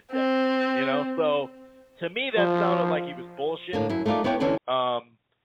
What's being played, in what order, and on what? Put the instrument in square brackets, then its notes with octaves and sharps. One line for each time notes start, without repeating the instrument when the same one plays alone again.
[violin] C4
[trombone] F3
[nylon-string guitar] A2 D3 A#3
F#2 E4
A3 A#3 D#4 F4 D5
B3 E4 B4 C#5 G5
D3 E3 C#4 D4 B4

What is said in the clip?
day, you know. So to me, that sounded like he was bullshitting. Um,